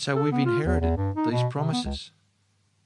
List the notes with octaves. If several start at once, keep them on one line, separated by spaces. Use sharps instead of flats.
A4
B3
F4
E2
E2
G2
D#4
B2
C3
B3
C#2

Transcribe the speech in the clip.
so we've inherited these promises.